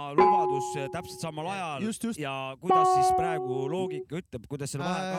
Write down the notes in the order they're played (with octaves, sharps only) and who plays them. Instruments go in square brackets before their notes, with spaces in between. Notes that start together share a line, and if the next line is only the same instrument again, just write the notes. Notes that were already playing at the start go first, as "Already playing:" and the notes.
[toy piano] F#4 G#5
[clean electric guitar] F#4